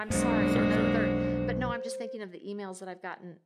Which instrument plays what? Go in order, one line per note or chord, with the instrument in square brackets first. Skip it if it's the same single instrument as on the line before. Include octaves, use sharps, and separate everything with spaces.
[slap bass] B1 F2 [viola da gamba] G#3 A#3 F#4 [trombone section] D4 [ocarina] C5